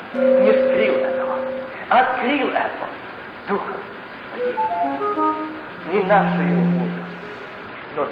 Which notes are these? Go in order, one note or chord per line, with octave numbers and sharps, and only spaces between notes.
B3 C5 C#5 F6
B4
A5
F5
C#4
G#4
D#4
F3
G#4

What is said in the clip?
не скрыл этого, открыл это Духом Своим, не нашей мудростью, но